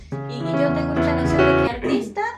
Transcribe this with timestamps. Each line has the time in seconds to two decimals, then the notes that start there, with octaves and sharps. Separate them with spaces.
0.12 C#3
0.40 E3 E4
0.54 C#4
0.68 E2
0.96 E2 B3 E4
1.24 C#3
1.30 E4
1.39 C#4 F#4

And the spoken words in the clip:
Y, yo tengo esta noción de que artista